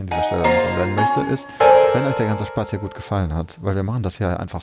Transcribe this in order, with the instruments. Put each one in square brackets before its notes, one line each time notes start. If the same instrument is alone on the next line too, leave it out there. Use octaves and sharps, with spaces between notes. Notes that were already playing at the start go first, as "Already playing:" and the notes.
[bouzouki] D#4 F#5 G#5
A#3 F4 C5 A#5
C#4
[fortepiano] A4 A#4 C5 D5 G#5